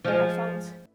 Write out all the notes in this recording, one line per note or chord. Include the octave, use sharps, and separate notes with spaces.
F3 G#3